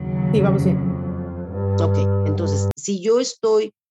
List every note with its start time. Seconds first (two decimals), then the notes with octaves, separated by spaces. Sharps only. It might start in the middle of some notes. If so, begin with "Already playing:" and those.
Already playing: D#2 C#3 F#3
0.33 F2
0.62 F2
1.48 G2
2.36 G2